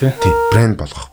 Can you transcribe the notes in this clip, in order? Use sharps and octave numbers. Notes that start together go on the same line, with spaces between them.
A#4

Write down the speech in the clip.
тийм брэнд болгох.